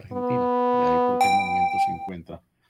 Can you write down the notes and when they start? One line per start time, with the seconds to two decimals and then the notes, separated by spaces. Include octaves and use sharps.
0.13 B3
1.21 G5